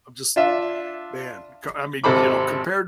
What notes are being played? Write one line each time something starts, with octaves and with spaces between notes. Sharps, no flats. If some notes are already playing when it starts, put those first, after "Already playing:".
D4 F4 E5
G#1 C3 A4 C5 B5 D6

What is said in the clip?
I'm just, man, I mean, you know, compared